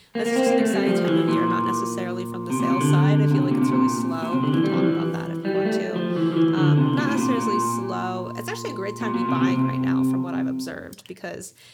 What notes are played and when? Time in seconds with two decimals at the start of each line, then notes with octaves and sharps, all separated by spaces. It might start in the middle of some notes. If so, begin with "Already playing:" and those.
0.15 A#3
0.26 A#3
0.36 C4
0.47 A#3
0.60 A3
0.73 G3
0.88 F3
1.08 E3
1.28 A#2
2.50 C3
2.60 A#2
2.70 C3
2.81 D3
3.31 C3
3.51 A#2
3.61 C3
3.72 A#2
4.22 A#2
4.33 C3
4.43 D3
4.53 E3
4.64 G3
4.74 F3
4.84 E3
5.45 G3
5.55 G3
5.66 A3
5.96 F3
6.16 E3
6.32 F3
6.37 E3
6.57 D3
6.78 C3
6.98 A#2
7.08 A2
7.17 A#2
7.38 A#2
9.01 A#2
9.14 A#2
9.29 C3
9.41 C3